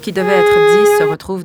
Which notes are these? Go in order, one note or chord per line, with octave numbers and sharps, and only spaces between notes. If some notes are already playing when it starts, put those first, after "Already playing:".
G#4